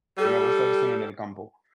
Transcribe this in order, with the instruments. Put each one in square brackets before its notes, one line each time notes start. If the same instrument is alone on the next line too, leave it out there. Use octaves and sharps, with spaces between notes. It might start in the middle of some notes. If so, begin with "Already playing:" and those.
[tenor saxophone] G3 [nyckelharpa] A4